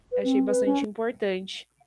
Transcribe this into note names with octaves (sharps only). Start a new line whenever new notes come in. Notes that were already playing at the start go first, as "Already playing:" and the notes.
B4
C4
B4
C#4